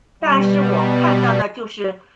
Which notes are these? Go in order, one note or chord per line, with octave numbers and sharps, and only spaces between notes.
B2 G3